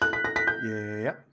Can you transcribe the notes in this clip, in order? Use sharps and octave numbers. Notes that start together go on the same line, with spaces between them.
F#6
B6
A#6
B6
G6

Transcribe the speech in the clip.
Yeah.